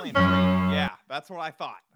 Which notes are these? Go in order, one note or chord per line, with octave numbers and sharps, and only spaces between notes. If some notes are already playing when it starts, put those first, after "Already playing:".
F#2 C#4